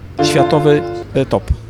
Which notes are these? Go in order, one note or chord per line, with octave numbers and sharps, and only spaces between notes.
D3 F4
F4